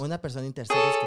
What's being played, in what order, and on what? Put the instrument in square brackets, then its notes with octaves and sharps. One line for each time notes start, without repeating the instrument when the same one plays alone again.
[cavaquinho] G#4 [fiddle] A4 C#5